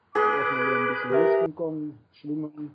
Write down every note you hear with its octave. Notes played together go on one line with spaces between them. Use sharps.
G#4 B4 D#5 D6
G4 A#4 B4 E5